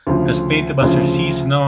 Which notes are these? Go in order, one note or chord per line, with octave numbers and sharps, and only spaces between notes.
D2 C#3 F3
D2 C#3 F3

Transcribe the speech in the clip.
Respeitem o exercício, não